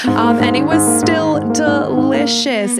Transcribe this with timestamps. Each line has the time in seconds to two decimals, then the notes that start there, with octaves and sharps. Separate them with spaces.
0.07 G#2
0.23 A#3
0.40 G#2
0.56 D#3
0.71 G#2
0.87 A#3
1.02 G#2
1.18 D#3
1.34 G#2
1.50 A#3
1.66 G#2
1.82 D#3
1.97 G#2
2.14 A#3